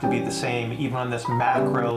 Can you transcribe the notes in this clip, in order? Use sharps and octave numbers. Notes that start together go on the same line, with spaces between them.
E3 G3 C#4 G5
B5
A#5
G#5
G5
C#3 G3 B3 E5